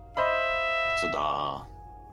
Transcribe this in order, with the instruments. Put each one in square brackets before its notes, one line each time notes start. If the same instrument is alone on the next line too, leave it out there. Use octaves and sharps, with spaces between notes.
[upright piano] C5 D#5 B5 [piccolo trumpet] E5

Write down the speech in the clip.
Så da